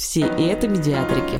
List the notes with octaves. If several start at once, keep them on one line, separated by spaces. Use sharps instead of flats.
F2 D#3 F#3 B3 D#4
F2 D#3 F#3 F4
D#4
C#4 F4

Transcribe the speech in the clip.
все, и это медиатрики.